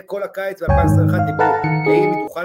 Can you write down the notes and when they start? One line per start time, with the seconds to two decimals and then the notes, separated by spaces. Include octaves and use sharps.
0.68 C#2 F#2 C#5 G5 G#5
0.84 G#2 D#3
1.19 F5
1.39 A4 B4 F5 F#5 A5 A#5
1.64 D#3 C#7
1.85 D#4 G#4 C#7